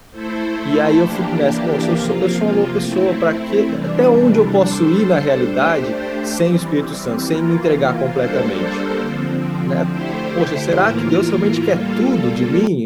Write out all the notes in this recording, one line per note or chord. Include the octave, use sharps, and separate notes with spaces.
A3 E4 A4 C5
E3 A#3 D4 G4
C3 F3 A#3 F4
A3 C4 E4
C3 E3 G3 D4
G3 D4 A4 C5
A3 D4 G4 C5
E3 G3 C4
E3 A#3 F4
G3 A#3 D4 A4 C5
D3 F3 C4
D3 A3 E4 G4 C5
A2 E3 A#3 F4 A#4
G3 A#3 F4 A4